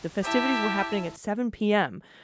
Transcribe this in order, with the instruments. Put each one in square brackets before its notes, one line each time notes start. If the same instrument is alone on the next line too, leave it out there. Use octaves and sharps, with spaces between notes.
[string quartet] E4 E5 A5 [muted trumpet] G4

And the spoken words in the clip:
The festivities were happening at 7 p.m.